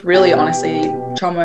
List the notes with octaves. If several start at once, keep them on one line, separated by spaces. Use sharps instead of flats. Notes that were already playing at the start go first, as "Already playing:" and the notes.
B2 G4
B2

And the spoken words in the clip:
really honestly, trauma